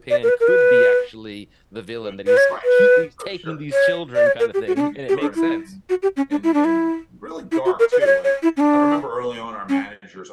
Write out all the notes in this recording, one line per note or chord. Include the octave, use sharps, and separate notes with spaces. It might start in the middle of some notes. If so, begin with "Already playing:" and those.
D5
A#4
B4
A#4
B4
B4
C#5
B4
C#5
D5
C#5
A#4
G4
F#4
C#4
D4
G4
D4
E4
F#4
G4
C#4
D4
E4
D4
E4
E4
F#4
A#4
B4
D5
C#5
C#5
E4
C#4
D4
C#4